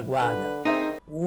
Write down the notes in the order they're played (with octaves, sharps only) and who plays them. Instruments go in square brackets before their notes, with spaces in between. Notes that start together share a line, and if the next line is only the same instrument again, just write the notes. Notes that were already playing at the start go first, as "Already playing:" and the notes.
[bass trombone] D3 [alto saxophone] B4
[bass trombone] D#3 [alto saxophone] C4 [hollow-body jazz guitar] D#4 [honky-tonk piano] G#4 C5 E5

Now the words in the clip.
guarda. O